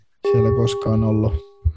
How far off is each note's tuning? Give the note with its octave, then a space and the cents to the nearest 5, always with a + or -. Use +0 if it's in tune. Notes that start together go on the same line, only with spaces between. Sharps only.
G4 +35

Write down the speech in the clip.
siellä koskaan ollut.